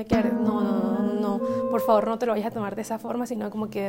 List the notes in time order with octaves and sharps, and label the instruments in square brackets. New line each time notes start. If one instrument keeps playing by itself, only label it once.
[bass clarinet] G#3 [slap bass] A#3 B3
[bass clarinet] C5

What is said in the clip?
a No, no, no, no. Por favor, no te lo vayas a tomar de esa forma, sino como que de